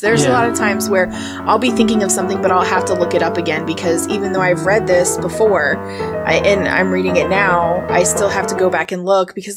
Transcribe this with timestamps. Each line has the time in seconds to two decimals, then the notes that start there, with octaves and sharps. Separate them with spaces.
0.05 F#2 E4
0.18 F#4
0.32 F#2 G4
0.45 E4
0.59 A2 F#4
0.86 A2
1.13 F#2
1.40 F#2
1.68 A2 G4
1.80 G4
1.93 A2 F#4
2.08 F#4
2.20 G2 F#4
2.35 G4
2.47 G2 G4
2.61 A4
2.76 G2 B4
2.89 D#5
3.02 G2 B4
3.16 A4
3.29 G2
3.57 G2
3.83 F#2 F#4
3.96 E4
4.10 F#2 G4
4.24 F#4
4.37 D#3
4.51 E4
4.65 E2 F#4
4.78 F#4
4.91 E3 G4
5.06 A4
5.18 E2 B4
5.32 D#5
5.46 G2
5.73 G2
5.99 E2 A4
6.13 D#5
6.27 E2 D#5
6.40 C5
6.54 F#2 D#5
6.80 F#2
7.07 E2 D#5
7.22 C5
7.35 E2 B4
7.48 C5
7.62 E2 D#5
7.75 D#5
7.89 E2 A4
8.02 D#5
8.15 G2 C5
8.29 B4
8.42 G2 A4
8.56 F#4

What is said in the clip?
There's a lot of times where I'll be thinking of something, but I'll have to look it up again because even though I've read this before I, and I'm reading it now, I still have to go back and look because